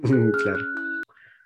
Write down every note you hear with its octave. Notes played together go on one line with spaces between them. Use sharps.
G#4 F#6
C#4 F6
C#4 F#6
E4 F#6